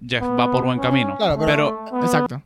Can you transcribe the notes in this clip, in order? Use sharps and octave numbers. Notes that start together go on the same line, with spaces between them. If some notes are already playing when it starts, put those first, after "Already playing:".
B3
C#4
A3
B3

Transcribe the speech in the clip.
Jeff va por buen camino. Claro, pero- Exacto.